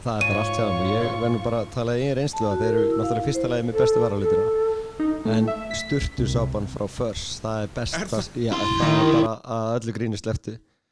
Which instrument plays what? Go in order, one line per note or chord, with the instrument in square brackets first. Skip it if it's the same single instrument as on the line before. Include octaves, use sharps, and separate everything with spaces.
[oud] G#2 [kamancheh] F4 C#6 [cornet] C#5 [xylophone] D#7
[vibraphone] A5
F#4
A#4
E4
E6
F5
E4
C5
[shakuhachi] A4
A4
[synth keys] D#4
A3
E5
B6
C2
C3
[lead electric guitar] E4 C6
[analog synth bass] D#3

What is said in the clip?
Það er bara allt sjáðum og ég verð nú bara að tala í reynslu að þeir eru náttúrulega fyrsta lagi með bestu varalutina en sturtu sápan frá First, það er besta Er það? Já, það er bara að öllu gríni sleftu